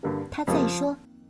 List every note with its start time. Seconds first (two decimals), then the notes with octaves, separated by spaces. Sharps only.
0.03 G2 D3 G3 A#3
0.47 F2 C#3 F3 G3 A#3